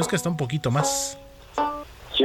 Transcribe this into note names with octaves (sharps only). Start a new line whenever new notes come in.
B3
C#4
D4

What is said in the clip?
es que está un poquito más. Si